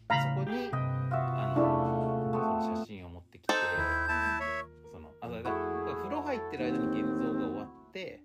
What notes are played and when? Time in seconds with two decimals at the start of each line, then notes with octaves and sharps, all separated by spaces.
0.10 A2 C#3 F5 A#5 B5
0.47 G4 G#4 G5
0.72 C3 B4 D#5 G5
1.11 F4 F#4 E5
1.56 C#3 A3 D4 E4
2.33 A3 B3 C4
3.49 C4 D#4 A4 G6
3.77 E4
4.08 E4 A5
4.40 C#5 E5 C#6
5.45 A3 E4 F#4 G#4
6.29 A4
6.59 D#2 C4